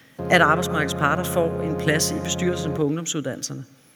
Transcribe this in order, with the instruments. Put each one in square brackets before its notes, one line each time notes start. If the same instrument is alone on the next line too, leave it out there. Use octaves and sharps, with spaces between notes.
[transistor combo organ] F2 C#3 F3 G#3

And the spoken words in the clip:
at arbejdsmarkedets parter får en plads i bestyrelsen på ungdomsuddannelserne.